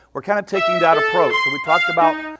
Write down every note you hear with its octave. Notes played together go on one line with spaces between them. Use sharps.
E5
A4
C6
F5
D#4